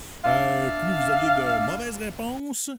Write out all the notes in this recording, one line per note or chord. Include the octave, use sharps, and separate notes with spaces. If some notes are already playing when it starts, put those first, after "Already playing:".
D4 E5 F5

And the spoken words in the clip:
Euh, plus vous aviez de mauvaises réponses.